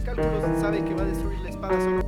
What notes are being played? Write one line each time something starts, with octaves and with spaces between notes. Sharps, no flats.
D#3
E3
F#3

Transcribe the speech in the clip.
cálculos, sabe que va a destruir la espada solo